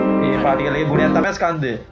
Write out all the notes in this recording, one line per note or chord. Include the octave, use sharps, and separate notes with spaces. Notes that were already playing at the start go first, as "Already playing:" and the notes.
Already playing: G3 C4 D#4 A4 C5
D#3 G3 C4 F4 A#4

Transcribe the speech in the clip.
ඒ පාටිකලගේ ගුණයක් තම ස්කන්දය